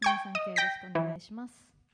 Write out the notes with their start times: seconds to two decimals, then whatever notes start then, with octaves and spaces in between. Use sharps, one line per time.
0.02 G5 C#6 G#6
0.35 D#5
0.56 G5 G6 A#6 B6
0.95 E3